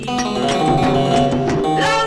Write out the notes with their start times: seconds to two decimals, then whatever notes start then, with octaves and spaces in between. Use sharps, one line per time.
0.08 B3
0.25 G#3
0.36 B2
0.43 C#3
0.54 F#3
0.60 D#3
0.78 F#3
0.95 C#3
1.06 B2
1.11 C#3
1.64 D#3
1.81 C#4